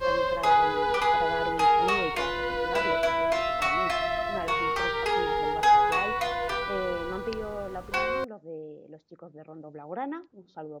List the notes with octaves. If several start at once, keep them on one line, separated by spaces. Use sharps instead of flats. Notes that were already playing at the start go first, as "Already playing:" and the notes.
Already playing: C5 C#5
G#4 B4
G4
G#4
G#4 A#4
F#4
F4 B4
E4
E4
F4 E5
F#4
F4
F#4 A#4
G4
G#4
G#4 B4
F#4
F4
G4
F#4 C5